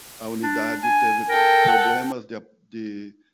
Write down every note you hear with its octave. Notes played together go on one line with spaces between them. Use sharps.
D4
G#5
A4 A#4 G5
F#5